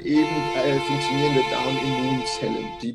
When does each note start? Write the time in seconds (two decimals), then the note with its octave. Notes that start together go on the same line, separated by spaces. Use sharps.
0.15 F4 A4